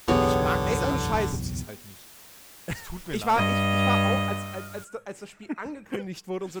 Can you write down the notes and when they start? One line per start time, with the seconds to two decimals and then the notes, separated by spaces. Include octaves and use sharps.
0.08 F#1 B1 E2 D3 B3 G4 G#4 C#5
3.35 G2 D#5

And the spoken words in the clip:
Ich mag diese. Anschlussfuzis halt nicht. Es tut mir Ich leid. war, ich, ich war auch, als, als, als, als das Spiel angekündigt wurde und so,